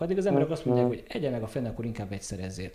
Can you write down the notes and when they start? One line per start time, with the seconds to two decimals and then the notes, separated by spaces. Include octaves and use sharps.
0.30 C#3
0.66 B2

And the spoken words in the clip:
Addig az emberek azt mondják, hogy egye meg a fene, akkor inkább egyszerezzét.